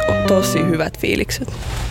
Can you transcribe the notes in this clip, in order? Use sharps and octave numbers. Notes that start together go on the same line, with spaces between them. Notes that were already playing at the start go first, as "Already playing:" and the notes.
Already playing: D#5
G2
G3 D5
B2
D3